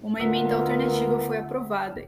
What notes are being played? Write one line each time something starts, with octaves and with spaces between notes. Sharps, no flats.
D2 B3 F4 A#4 E5 F#5